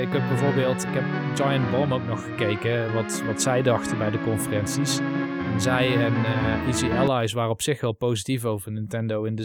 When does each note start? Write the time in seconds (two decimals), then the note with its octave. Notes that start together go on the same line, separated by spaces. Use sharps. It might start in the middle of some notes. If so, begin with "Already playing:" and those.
Already playing: F#3
0.12 B2 A4
0.37 F#3 A#4
0.62 F#3 A4
0.87 D3 G#4
1.13 B3 F#4
1.38 G3 F4
1.63 F#2 D#4
1.88 A#2
2.13 A#2
2.38 F3 F4
2.55 F#4
2.64 A#2
2.72 G#4
2.88 G#3 F4
3.14 F3 C#4
3.38 G#3
3.64 G#3
3.85 D#4
3.89 E3 D4
4.14 E3 C#4
4.40 C3
4.64 E3
4.90 C#3
5.15 F3
5.40 F#2 C4
5.57 C#4
5.65 C#3
5.74 C4
5.90 B2 C#4
6.15 A3 C4
6.40 E2 C#4
6.58 D#4
6.65 A3
6.74 E4
6.91 F#3 E4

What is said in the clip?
Ik heb bijvoorbeeld, ik heb Giant Bomb ook nog gekeken, wat, wat zij dachten bij de conferenties. En zij en eh, Easy Allies waren op zich wel positief over Nintendo in de